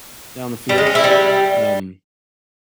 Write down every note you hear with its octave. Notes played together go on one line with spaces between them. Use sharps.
G3
G#3
C#4
E4
G3